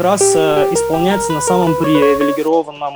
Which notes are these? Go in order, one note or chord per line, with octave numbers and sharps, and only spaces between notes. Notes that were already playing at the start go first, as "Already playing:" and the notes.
G4
G4
A#4
G4
A#4
B4
A#4
B4
C#5
B4
C#5
C#5